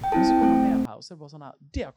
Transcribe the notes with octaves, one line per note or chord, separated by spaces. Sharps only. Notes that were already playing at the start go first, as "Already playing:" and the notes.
G5
C4 E4 A4 A5
G5
A3 C4 A4